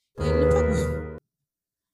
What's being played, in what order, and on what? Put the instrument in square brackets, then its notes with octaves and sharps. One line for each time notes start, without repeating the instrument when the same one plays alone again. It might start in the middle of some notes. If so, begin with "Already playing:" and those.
[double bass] D#2 [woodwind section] G#4 A#4 B4